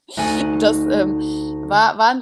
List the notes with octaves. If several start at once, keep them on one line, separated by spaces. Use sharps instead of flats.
D2 D#4 D5 G#5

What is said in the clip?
Das ähm, war, war ein